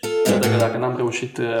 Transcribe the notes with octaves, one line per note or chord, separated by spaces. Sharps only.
F4 A4
D2 G2 C3 G#3 B3 D4
A2 A#3 F#4 G#4
C#4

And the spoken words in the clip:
Iată că dacă n-am reușit